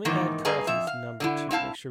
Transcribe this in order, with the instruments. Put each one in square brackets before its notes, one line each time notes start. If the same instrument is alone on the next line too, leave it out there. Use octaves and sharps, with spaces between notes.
[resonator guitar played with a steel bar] G#2 D#3 E3 A#3 D#4
G2 A#3 G#4 B4 D#5 A#5
F2 E5
F5
D3 D#4 E4
C4 E4 F5 A5